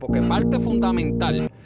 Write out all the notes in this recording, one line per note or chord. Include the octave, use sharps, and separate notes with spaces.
A#1 A#2 A#3
A#1 A#2 A#3
A#1 A#2 A#3
A#1 A#2 A#3
D#3 A#3 G4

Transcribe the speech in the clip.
Porque parte fundamental